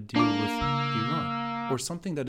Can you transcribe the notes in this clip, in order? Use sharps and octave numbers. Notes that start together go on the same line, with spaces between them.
A#3 D4 D6
C#3 E6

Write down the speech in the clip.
deal with Iran? Or something that